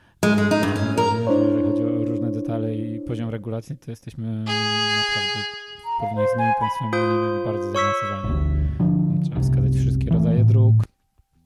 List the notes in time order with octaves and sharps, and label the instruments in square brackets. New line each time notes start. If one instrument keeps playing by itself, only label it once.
[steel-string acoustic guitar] G#3
G#3
D#4
G2
C#4
A#4
[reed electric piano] D4 E4 C5 C#5
[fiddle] G#4
[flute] A#5
F5
C5
G#5
B5
[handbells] F4 C5 D#6 G6
C#5 C#6 E6 B6
[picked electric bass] G1 D2
D3 F3 D4
F#1 C2 C3
E3 A3
A2